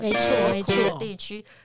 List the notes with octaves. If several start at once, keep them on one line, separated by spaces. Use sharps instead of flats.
A#4 D5
G3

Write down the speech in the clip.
没错没错的地区。